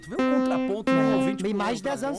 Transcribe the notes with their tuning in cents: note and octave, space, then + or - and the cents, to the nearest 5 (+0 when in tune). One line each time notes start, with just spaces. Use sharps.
C4 -20
C4 +10